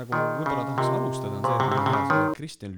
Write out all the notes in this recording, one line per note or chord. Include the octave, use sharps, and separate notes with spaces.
D#3 G#4 D#5 G#5 C6
C#3
C3 F4 A#4 D#5 G5 C6
A#2 G4 C5 F5 C6
C3
C3
C#3
C3
C#3
D#3 D#4 A#4 C#5 G5 C6